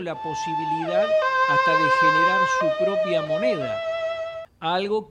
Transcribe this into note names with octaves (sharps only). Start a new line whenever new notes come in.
A5
D#5
C5
D#5
D#5
E5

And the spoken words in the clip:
la posibilidad hasta de generar su propia moneda, algo